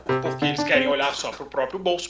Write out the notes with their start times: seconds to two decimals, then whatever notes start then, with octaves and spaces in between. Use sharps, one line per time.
0.09 C3
0.25 C3
0.42 D3
0.58 D4
0.74 C4